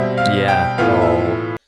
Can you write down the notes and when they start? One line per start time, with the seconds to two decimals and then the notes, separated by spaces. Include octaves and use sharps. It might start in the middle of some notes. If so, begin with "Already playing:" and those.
Already playing: B2 G3 C4 E5
0.17 F5
0.48 G5
0.78 A2 E3 B3 F4 F5
1.02 E5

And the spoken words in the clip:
Yeah. so